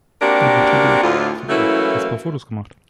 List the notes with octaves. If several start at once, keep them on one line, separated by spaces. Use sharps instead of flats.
A#3 C4 D4 F#4 G4 A#4
D2 A2 F4
E3 F#3 A3 A#3 C#4 E4